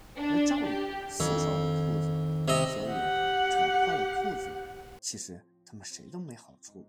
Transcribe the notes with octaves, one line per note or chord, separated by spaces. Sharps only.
D4
G4
F2 D#3 D4
C3 D#5
G4 F#5